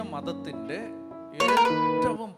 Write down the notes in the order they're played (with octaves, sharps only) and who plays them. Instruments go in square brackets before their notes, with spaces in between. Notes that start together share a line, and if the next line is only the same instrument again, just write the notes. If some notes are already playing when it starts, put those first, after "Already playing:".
Already playing: [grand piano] F#2 D#3 A#3
C#4
E4
E4
E4
[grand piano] A#3 [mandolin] C#5
[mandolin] B4
A#4
[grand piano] D#3 [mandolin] B4
[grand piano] D#3